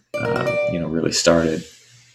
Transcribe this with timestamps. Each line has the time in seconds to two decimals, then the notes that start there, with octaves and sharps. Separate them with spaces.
0.14 D5
0.25 A#4
0.36 F#4
0.47 D5